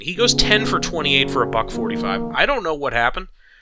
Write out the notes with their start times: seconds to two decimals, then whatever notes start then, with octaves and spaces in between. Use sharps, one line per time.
0.17 F2 C#3 F3 B3
0.93 F#2 C#3 F#3
1.70 F2 D#3 A#3